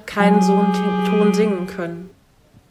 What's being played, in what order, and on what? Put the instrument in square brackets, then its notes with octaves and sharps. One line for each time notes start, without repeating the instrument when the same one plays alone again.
[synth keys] F#3 G#5 [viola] G4 G#4